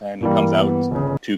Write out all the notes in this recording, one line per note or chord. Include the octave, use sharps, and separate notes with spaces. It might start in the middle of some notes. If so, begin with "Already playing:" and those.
G2 E3 G3 A#3
B3
G1 C#3